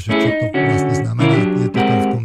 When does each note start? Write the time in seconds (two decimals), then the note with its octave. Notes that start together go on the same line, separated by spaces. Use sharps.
0.09 A3 C#4 E4 G#4
0.27 D#4
0.54 D3 C#4 F#4
1.19 D3 E3 C#4 E4 F4 A#4
1.33 F#3 D4 G4
1.74 G#3 C4 G4 A#4 F#5